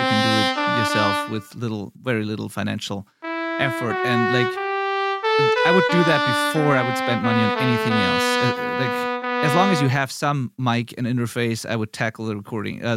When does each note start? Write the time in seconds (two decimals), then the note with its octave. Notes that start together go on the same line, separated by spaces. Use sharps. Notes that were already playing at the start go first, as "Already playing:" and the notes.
Already playing: C4
0.57 D4
0.90 D4
3.24 E4
3.90 F#4
4.57 G4
5.24 A4
5.56 B4
5.89 D4
6.56 C4
7.24 B3
7.56 A3
7.90 B3
8.57 B3
9.23 B3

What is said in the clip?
You can do it yourself with little very little financial effort. And like i would do that before i would spend money on anything else. Uh, like as long as you have some mic and interface i would tackle the recording uh,